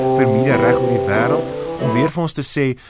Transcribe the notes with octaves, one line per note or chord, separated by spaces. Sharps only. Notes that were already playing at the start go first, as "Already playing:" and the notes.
Already playing: C3
C3 E3 B3 F#4
E3 B3 D4
C3
D3
E3
E3 F#3 A3 E4 B4